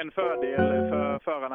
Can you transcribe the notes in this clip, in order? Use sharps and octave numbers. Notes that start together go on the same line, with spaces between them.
F#4 B4 F5
F#2 A3 F#4 C5 F#5 F#6